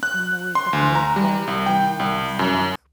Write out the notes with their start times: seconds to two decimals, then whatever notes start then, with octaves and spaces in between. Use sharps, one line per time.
0.03 F#6
0.55 C6
0.73 D2
0.95 A#5
1.16 G3
1.47 C2
1.66 G5
2.00 C2
2.39 F#2